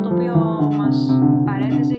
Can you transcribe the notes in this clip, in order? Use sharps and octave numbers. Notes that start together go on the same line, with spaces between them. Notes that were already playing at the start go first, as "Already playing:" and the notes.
Already playing: G3 A3
F3
E3
D3
C3
C3
D3
C3
D3
C3
D3